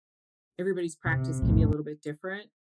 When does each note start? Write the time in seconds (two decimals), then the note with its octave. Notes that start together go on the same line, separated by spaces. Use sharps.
1.06 C3
1.42 B1 F2 A2 C#3